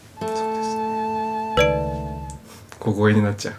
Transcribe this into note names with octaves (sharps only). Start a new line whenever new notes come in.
A3 A5
C#2 D#3 B4 D5 D7